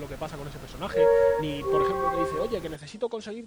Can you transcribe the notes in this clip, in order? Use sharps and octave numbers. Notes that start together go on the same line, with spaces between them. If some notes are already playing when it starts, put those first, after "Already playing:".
A#4 C#5
G4 C5 C#6